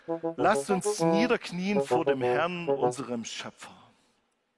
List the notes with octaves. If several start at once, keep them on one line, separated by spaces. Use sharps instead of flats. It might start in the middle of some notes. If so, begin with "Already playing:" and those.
E3
E3
B2
C#3
B3
G#3
E3
C#3
B2
C#3
B2
C#3
B2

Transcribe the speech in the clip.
Lasst uns niederknien vor dem Herrn, unserem Schöpfer.